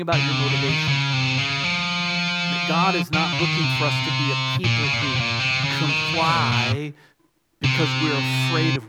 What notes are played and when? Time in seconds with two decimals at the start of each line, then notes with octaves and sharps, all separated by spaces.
0.13 C#3
0.31 C3
0.50 C#3
0.69 D#3
0.88 C#3
1.13 C3
1.38 C#3
1.63 F3
3.14 F3
3.33 C#3
3.39 D#3
3.64 C3
4.64 A#2
4.83 C#3
4.94 A#2
5.02 C3
5.16 C3
5.20 A#2
5.40 C3
5.64 C#3
5.89 D#3
6.14 F3
6.33 A#2
6.52 A#2
7.64 C3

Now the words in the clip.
about your motivation. That God is not looking for us to be a people who comply because we're afraid of